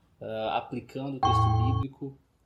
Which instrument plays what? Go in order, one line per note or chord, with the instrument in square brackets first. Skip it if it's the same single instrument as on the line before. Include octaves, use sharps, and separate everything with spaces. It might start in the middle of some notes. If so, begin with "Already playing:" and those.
[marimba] E2 A2 [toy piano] G5 C#6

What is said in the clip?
uh, aplicando o texto bíblico